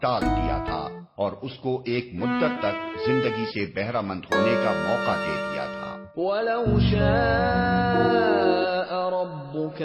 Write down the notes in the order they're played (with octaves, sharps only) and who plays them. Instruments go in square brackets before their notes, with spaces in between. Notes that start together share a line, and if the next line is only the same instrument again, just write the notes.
[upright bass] G#1 C#2 [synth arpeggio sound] B3 D#4 [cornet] E4 [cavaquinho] D#5 F#5
[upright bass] F3 [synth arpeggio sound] A4
[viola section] B3
E4
A4
[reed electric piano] G3 F4 A4 [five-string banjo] C#5 [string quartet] D5 A#5 F6
[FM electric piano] C#2 A#2 [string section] F#2
[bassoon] C#4
[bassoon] A#3 [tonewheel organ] E4 F#4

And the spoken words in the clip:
ٹال دیا تھا اور اس کو ایک مدت تک زندگی سے بہرہ مند ہونے کا موقع دے دیا تھا۔ وَلَوْ شَاءَ رَبُّكَ